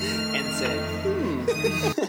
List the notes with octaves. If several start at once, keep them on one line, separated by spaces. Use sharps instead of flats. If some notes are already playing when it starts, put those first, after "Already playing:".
Already playing: F2 D#3 A3 F6
F2 D#3 A3 D#6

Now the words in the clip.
and said, hmm.